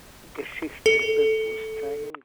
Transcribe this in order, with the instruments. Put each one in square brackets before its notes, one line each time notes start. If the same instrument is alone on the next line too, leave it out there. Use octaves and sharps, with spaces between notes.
[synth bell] A4